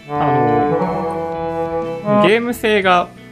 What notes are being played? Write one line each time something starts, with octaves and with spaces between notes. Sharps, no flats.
D3
E3
F#3
E3
G#3